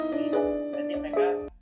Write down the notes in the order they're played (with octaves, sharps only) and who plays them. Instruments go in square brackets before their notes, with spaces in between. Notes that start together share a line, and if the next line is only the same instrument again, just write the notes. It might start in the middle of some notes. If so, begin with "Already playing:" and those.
Already playing: [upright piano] D#4 E4 D#5
D4 D5
[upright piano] D4 D5 [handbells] G#4 B4 E5 G#5
[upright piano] D4 D5
D4 D5
[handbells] G#4 C5 E5